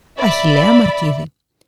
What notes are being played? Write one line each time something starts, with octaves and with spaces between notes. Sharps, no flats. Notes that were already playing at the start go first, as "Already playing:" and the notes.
D5 E5 B5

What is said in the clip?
Αχιλέα Μαρκίδη.